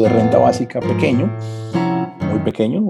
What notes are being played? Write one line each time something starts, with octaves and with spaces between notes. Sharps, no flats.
F2 A2 B3 F5
G#2 F3 A#4
A2
C3 F3 C#4 E4 F#5 A#5
F#2 D#3 C#4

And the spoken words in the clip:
de renta básica pequeño, muy pequeño,